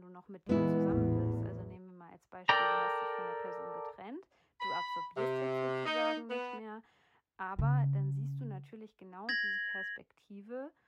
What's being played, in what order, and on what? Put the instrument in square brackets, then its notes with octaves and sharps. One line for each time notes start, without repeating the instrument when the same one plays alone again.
[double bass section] A#2 E3 G#3 [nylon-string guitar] B3 E4
[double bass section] A1 E2
[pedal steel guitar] A4 A#4 D5 G5 A#5
[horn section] B5
C3
D#4
B3
[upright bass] C#3
[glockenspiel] G#6 A#6 F#7